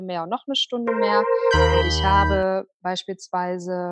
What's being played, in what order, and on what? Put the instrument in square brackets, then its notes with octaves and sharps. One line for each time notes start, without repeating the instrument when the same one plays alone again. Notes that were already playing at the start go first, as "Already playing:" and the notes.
[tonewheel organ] A#4 C5
[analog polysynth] D#2 B5 G6